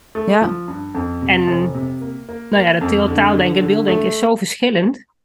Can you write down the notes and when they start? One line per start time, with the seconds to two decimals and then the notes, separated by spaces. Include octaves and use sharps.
0.15 A3
0.42 F3
0.68 G2
0.95 F2
1.22 C3
1.48 F1
1.74 C3
2.01 A#3
2.29 A#3
2.54 A#3
2.81 F2
3.08 D3
3.34 D3
3.61 D3
3.88 A3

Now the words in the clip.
Ja. En nou ja, dat taaldenken en beelddenken is zo verschillend.